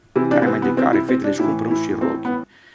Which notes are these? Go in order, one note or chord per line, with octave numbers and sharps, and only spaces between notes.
C3 E3 E4
D4
B3
C4
B3
C4
E4
C4
D4
A2 E3 E4
E4
C4
B3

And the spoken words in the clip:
care mai de care, fetele își cumpără nu știu ce rochi,